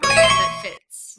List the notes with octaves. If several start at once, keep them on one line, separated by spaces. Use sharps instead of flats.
C#5
G#5
E5
C6
C#6